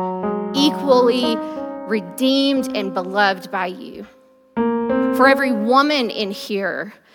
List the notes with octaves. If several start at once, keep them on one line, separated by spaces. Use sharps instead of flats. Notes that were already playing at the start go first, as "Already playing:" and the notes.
Already playing: F#3
G#3
F#3
C4
D#4
C#4
C4
A#3
C4
C#4